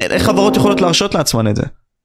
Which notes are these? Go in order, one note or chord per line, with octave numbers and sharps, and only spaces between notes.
D#3 F#3 G#3 C4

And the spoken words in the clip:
איך חברות יכולות להרשות לעצמן את זה?